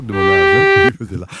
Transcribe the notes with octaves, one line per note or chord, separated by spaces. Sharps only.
G4